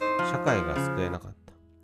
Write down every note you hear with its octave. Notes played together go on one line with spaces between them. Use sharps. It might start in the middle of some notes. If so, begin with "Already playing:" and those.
Already playing: C4 D#4 C5
F3
F3
C#3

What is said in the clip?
社会が救えなかった。